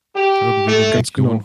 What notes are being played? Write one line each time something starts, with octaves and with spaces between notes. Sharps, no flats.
G4
A3